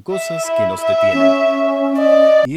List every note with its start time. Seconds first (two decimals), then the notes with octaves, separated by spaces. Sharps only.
0.11 E5
0.45 E4
0.81 E5
1.13 C#4
1.96 D5 D#5